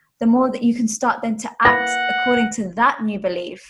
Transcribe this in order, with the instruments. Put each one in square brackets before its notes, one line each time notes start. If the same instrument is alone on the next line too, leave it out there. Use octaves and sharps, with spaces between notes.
[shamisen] A#3 E4 B4 [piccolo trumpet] F#5 [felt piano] A#6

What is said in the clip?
the more that you can start then to act according to that new belief.